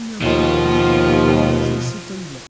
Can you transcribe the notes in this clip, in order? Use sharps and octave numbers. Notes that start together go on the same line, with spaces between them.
D#2 B2 F3 F4